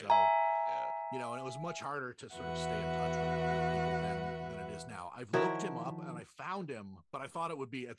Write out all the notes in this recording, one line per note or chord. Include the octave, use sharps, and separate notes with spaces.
E5 G#5 A#5
E2 F#4 B4 E5 F#5
D#3 F3 E4 F#4 A#4 C#5